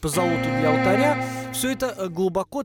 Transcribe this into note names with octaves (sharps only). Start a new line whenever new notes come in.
A#2 C4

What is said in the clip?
позолоту для алтаря. Все это э, глубоко